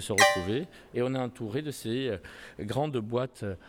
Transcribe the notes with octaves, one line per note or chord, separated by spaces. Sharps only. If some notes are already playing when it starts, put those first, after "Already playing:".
D5 G5 C6 A#6 B6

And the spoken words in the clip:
se retrouver. Et on est entouré de ces euh, grandes boîtes